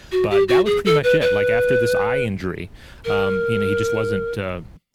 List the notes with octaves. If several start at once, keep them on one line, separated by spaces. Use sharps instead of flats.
F#4
G4
F#4
G#4
A4
B4
B4
A#4